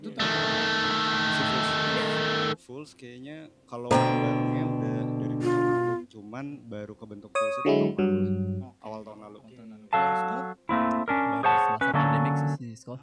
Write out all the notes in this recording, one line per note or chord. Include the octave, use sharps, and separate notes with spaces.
D#3 A3
D2 B2 D3 A4 C5 G5 A#5
F4
C#5 D#6
D3 F#3 G#3 E4
G2 F#3
F#3 A4 F5 A5
A3 A#3 C4 E4
C#4 D4 A#4
G#4 C5 C#5 F#5 A5
C#4 B4
D3 F#3 A#3 C#4 A4